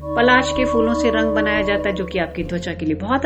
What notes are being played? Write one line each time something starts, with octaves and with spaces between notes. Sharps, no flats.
D#4 D5 B5 C#6